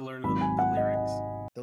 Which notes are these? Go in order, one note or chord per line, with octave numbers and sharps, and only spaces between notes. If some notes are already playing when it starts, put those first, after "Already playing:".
G#1 G#2 D#3 F#3 B5
G#5
F#5
D#5
F#5